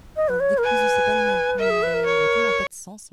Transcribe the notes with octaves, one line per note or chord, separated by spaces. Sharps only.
D#5
B4
C#5
A#4
B4 G#5
A#4 E5
G#4
B4
A#4
C#5